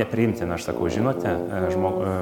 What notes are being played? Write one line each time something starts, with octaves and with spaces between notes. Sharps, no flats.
A#2
A#1
F2
F#3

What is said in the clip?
nepriimtina, aš sakau, žinote, žmo,